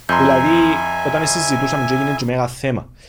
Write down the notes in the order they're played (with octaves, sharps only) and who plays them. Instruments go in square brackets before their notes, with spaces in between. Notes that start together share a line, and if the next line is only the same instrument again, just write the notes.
[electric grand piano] F2 C6 [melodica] E5 G#5 [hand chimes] A#5 G6